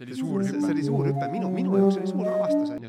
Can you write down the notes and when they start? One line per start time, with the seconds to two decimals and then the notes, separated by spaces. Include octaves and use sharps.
0.15 C4
0.28 G3
0.51 D4
0.80 C#3
1.15 F5
1.36 F#3
1.70 G3
1.95 F#3
2.21 D#5
2.48 D4